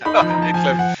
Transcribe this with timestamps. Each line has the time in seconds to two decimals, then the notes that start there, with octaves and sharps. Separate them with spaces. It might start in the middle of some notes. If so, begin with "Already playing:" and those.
0.05 D#4 B5
0.17 F3 B5
0.30 A#5
0.38 F3 A5
0.54 F3 G#5
0.70 F3
0.79 F#5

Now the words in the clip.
uitklim.